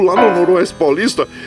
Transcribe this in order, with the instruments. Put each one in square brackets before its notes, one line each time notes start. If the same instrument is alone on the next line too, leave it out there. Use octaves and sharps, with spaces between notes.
[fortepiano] C4 D4 F5 F#5 B5 C6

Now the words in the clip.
lá no Noroeste Paulista,